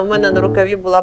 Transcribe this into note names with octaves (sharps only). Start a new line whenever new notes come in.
D3
A2